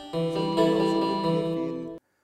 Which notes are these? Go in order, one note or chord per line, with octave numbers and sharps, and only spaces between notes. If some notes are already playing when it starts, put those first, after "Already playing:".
Already playing: D4 G4
E3
G3
E3 E4 A4
G3
G3
E3